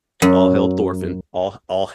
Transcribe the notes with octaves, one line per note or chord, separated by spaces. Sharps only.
F#2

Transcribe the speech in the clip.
all hell Thorfinn, all all hell.